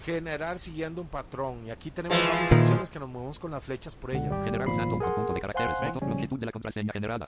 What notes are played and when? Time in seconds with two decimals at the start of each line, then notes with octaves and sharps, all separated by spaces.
2.10 E3 F3 G#3
2.51 A#2 D#3
4.12 C#2 B2 D3 F#5
4.29 G#1 G3 G4
4.66 G#1 A#2 F3 B5 C7
5.00 G#4 A#4 F#5 C6
5.54 C5 F5 F#5 G#5 C6 F#6
6.02 C#3 F3 G3 C#4